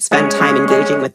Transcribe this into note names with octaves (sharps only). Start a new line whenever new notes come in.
G#3 C#4 G#4 C#5
G#3 C#4 G#4 C#5
G#3 C#4 G#4 C#5